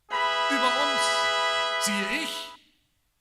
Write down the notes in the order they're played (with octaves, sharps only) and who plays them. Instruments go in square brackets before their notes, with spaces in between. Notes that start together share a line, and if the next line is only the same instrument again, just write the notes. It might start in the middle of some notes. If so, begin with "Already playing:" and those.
[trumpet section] G#4 B4 E5 [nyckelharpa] B5